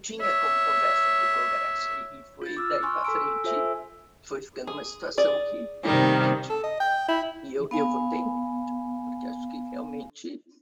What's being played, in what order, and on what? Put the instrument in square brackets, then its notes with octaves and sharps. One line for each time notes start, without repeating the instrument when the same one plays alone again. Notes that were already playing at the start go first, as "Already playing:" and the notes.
[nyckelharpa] C#5 E5
[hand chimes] F4 A6
D6 E6 F6
G#5 C6 C#6 F6 F#6
A4 G#5 A#5 E6 D7
F4 A4 C5 E5 G#5 E6
[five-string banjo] G#4
G#4 D5
[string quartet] C3 D#3 G3
[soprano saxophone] A4
D#5
G5
E4
[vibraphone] B3 F5 G#5